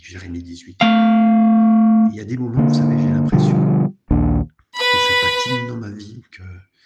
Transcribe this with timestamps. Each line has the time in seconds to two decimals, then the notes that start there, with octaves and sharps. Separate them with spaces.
0.81 A3 F5
2.57 D3 A#3
3.32 B2 D3 F3 G3
4.11 A#1 D#2 A#3 D4
4.75 B4 B5